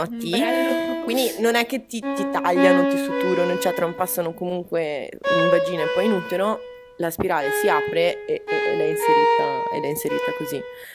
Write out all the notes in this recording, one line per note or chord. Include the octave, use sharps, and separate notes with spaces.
E4
C#4
C#4
B4
C#5
B4
G#4
G#4
A#4
B4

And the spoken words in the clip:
a Mm, T. Bello. Quindi non è che ti, ti tagliano, ti suturano, eccetera, non passano comunque in vagina e poi in utero, la spirale si apre e- e- ed, è inserita, ed è inserita così.